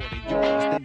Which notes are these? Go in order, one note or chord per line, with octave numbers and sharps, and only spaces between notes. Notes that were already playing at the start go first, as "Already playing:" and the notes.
C#3 G#3 C#4 E4